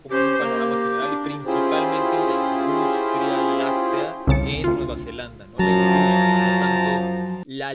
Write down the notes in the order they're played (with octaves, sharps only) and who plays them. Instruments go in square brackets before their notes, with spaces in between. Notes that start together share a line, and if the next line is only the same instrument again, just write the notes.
[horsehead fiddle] C#4 C5 [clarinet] G4
[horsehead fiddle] A#3
D4
[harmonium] C#4 E4 F4 G4 G#4 C5
[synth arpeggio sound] C2 C#3 A5 C#7
D2 F4
[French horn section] F#2 F3 [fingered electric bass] F#3 [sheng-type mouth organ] A5 A#5